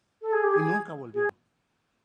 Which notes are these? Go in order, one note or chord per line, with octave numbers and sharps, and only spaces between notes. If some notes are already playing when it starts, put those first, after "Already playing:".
A4
G#4
G4
G#4
G#4